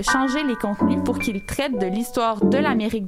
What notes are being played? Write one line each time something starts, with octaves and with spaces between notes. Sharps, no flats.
A5 B5 D6 F#6 G6 A#6
F#2 D4 B5
D7
B4 F#5
G1 G3 G#3 D#4 F4 A4